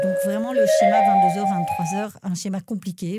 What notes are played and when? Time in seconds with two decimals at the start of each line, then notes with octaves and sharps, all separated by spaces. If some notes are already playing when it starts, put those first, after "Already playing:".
Already playing: C#5
0.55 C#5
0.67 D#5
0.79 F5
0.93 G5
1.68 G#5